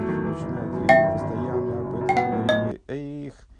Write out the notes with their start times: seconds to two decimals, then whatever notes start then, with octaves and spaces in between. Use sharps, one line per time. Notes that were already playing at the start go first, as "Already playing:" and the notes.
Already playing: E2 F#3 A3
0.09 D#3
0.24 E3
0.41 F#1
0.57 B3
0.72 F#2
0.89 D#3 E5 G5
1.04 G1
1.21 G1
1.37 F#2
1.52 F#3
1.69 F#1
1.85 F#1
2.01 F#2
2.09 G5
2.16 B3 F#5
2.32 A2
2.49 A2 D#5